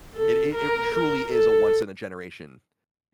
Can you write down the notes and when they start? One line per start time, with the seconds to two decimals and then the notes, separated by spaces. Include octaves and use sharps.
0.14 A4
0.54 A#4
0.95 A#4
1.34 A4